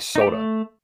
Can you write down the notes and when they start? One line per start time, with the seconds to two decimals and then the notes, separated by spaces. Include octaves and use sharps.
0.16 D#4
0.21 G4
0.27 A3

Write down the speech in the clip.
soda